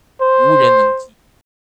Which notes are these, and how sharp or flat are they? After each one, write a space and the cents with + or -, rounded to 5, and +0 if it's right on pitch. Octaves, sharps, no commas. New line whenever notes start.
C5 +5